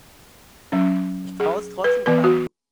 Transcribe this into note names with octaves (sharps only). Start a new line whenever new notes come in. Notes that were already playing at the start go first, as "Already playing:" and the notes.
F#3 C#4
G#4
B4
E3 B3 B4
F#4